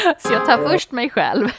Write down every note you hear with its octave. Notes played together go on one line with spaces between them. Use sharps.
C4 G#4
D3